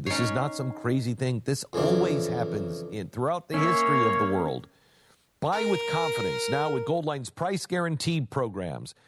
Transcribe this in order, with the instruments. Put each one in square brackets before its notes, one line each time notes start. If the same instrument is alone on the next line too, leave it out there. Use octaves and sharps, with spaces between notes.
[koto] C#4 C#5 [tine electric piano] D#4 C7
[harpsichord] F2 C#3 E3 D4
[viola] A#3 A#4 [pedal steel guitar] C#4 E5 [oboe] C#5
[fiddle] A#4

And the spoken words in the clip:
This is not some crazy thing. This always happens in throughout the history of the world. Buy with confidence now with Goldline's price guaranteed programs.